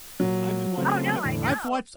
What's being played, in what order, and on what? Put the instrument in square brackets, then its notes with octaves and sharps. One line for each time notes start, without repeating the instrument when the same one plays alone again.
[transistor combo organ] A#2 [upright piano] F#3
[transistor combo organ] C#3 A3 C4
E2 A2 D3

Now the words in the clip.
I've been watching. Oh no, I've, I know. I've watched.